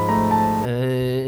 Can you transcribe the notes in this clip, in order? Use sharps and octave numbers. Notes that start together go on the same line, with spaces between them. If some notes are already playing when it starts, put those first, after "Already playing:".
Already playing: G#2 F3 B5
A3 A#5
A5